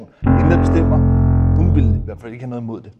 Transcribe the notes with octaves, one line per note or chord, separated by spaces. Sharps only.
F1 C4